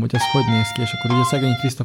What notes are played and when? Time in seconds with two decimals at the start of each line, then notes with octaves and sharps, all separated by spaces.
0.15 G#5
0.20 G5 A#5
0.50 F5
0.80 F5
1.10 C6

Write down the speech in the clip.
hogy az hogy néz ki, és akkor ugye szegény Kriszta